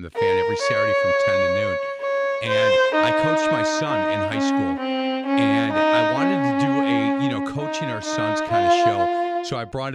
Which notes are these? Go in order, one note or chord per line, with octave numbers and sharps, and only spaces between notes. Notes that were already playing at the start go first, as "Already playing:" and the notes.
A#4
C#5
C#5
C5
D#4
D#4
C#4
C4
C#4
D#4
C#4
D#4
D#4
F4
F4